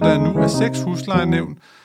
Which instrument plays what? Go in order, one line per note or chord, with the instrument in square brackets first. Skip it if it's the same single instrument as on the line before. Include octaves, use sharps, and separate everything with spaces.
[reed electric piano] E2 G#3 D#4 D#6
D2 E3 G#3 C#4
C3 D#4
E2 F#3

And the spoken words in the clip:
der nu er seks huslejenævn,